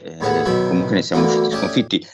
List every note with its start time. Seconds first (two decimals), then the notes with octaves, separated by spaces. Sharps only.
0.21 D#2 A2 B3 G#4 B4 F#5
0.45 F#2 B2 D#3 F#4 B4 E5
1.14 D2 D3 E3 A#3 B3 F#4
1.51 A3 C#4 G4 D5 A5 D#6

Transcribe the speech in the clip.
eh, comunque ne siamo usciti sconfitti,